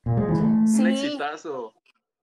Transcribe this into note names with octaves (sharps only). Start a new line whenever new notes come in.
A#2
G#3
E3
A3